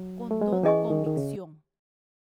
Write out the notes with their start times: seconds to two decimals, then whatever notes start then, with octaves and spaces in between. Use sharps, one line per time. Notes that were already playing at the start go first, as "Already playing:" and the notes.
Already playing: F#3
0.31 A3
0.41 G#3
0.52 F#3
0.63 E3 C#4 G#4 D#5 G#5 C#6
0.90 D#3
1.06 D#3
1.17 C#3